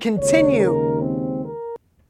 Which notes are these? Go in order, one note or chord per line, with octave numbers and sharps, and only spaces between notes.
D#2 C#3 G#3 C#5
A#4
C4
A#4